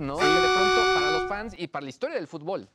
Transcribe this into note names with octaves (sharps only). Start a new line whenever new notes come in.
F#4 F#5 D6